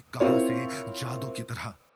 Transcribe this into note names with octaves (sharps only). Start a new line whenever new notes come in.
C4 E4 F4 A#4 C#5